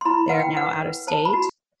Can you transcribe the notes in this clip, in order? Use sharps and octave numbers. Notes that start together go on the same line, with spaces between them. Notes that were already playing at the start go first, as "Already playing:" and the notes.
C6
E4 B5
B4 F#5
G5
B4 F#5
B4
C5 A5
B5
F#4